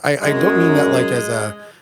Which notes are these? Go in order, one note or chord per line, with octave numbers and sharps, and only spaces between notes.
F#2 G#3